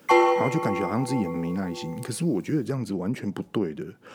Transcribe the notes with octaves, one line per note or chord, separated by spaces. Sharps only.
F4 B4 G5 A5 C#6 C7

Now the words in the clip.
然后就感觉好像自己很没耐心。可是我觉得这样子完全不对的，